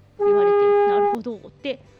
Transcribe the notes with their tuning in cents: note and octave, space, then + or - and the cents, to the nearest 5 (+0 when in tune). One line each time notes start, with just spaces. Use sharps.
G#4 -30